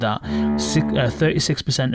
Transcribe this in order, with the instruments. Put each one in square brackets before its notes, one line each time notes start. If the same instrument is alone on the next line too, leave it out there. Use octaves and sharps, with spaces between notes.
[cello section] D2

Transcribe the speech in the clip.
that six, uh, 36%